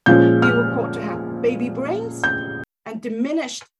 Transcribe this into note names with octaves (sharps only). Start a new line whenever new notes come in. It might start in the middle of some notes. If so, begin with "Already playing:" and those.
A#2 F3 G#3 C#4 G6
F6
G6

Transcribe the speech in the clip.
They were caught to have baby brains and diminished